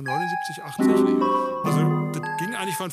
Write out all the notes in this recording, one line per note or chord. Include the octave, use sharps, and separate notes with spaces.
G5 G#5 G#6
F#3 G#3 C4 D4 F#4 G4
C5 B5 C#6
D#3 G3 B3 F4 G#4 D5
G#4
A5 G#6